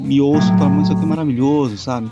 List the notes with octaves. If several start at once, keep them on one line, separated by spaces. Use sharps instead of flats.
B1 A2 F#3